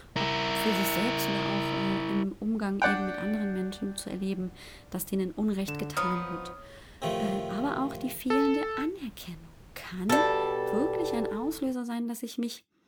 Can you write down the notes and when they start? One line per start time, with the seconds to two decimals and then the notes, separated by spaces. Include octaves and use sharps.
0.16 E4 A#4
2.82 D4 D5 F#5 G5
5.68 D3 E7
5.97 F3 B3 D#4 C#5 D#6 F6
7.02 A2 C3 D#3 F3 A3
8.30 A4
10.09 B2 G3 A4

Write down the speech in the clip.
ob für sich selbst oder auch äh, im Umgang eben mit anderen Menschen zu erleben, dass denen Unrecht getan wird. Äh, aber auch die fehlende Anerkennung kann wirklich ein Auslöser sein, dass ich mich